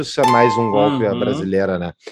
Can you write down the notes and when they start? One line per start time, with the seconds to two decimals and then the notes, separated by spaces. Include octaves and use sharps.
0.23 A5 C6